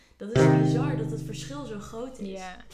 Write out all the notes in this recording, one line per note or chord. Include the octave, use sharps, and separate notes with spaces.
C3 D#3